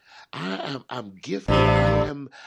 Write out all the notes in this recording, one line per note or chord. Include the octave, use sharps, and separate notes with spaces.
A1 G2 C3